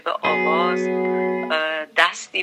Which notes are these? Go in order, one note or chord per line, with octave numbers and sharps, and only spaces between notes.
F#3 B3 G#4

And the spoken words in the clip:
به آواز دستی